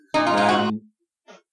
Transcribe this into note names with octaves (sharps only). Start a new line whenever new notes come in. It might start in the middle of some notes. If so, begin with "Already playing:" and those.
A#2 D#4
F4
A#2 F4
F#4